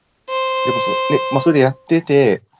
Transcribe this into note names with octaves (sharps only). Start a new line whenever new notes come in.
C5